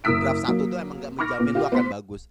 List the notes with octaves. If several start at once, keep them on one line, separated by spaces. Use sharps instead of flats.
F#1 A#4 D#6 E6 B6 D7
F#3 A#3
B5 C#6 D6 F6 A#6
A#2 B3
F4 G4
B3 C5 C6 B6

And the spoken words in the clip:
draft satu tuh emang nggak menjamin lu akan bagus.